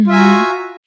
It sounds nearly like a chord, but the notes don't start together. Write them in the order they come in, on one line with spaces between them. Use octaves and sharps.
F4 E5 G#5 A#5 F#4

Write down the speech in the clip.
Uhum.